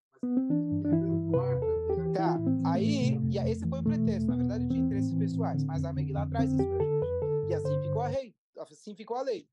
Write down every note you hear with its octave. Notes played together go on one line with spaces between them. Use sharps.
B3
C4
E3 D4
G2
D4
E3 E4
G2
C3 B4
E2
A4
E2
G4
E3
E3 E4
F4
A2 E4
C4
E3
A3
A2
C3
F2
F2
E3
B2 A3
E2
B2 B3
E2
E3 C4
A2
E3
A2
D3
F2
D3
F2
D3 C4
F2 G4
D3 A4
F2 B4
D3 A4
G2
D3 C5
G2